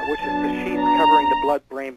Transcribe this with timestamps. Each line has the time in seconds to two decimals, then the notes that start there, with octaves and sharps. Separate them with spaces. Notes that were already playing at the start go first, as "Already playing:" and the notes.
Already playing: A5
0.19 F#3 B3 D4
0.80 A#5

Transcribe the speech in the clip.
which is the sheath covering the blood-brain